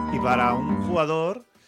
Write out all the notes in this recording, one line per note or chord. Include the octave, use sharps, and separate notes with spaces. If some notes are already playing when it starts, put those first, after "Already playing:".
Already playing: D#2 B5
G3 A#5
B5
D#2 C6
B5
D#2 A#5
G2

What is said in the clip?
Y para un jugador,